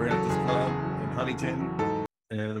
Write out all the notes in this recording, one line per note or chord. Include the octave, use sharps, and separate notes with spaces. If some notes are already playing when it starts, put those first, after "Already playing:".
Already playing: F#1 E2 C#3
F#3 A4
F#1 G#4
C#3 G#4
E2 G#4
F#3
F#1
C#3
E2
F#3
G#2 A4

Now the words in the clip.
we're at this club in Huntington, and